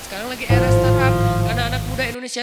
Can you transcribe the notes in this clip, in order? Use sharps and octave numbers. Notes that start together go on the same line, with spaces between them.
G#1 A2 F3